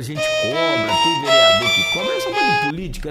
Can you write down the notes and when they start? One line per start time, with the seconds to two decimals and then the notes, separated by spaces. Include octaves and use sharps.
0.17 D#5
0.54 E4
0.90 A#5
1.25 E5
1.63 D6
2.01 C5
2.34 G#4